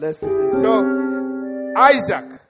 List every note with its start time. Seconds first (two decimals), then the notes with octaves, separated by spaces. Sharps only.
0.22 E4 G4 G#4 G5
0.53 C4 C#4 A5 F6
1.41 D5